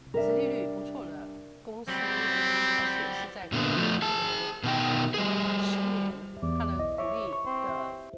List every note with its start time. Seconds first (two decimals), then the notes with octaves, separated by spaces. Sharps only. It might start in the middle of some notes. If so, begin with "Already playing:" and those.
0.14 G3 D4 A#4 E5
1.88 F#3 G3 C4
3.52 A#2 D3 B3
3.77 F3 A3 F4
4.02 G#4 A5
4.63 B2 D#3 G5
5.14 G3 G#4
6.43 E2 D5
6.76 B1 D#5
6.98 C#5 E5 D6
7.33 C#6
7.46 C4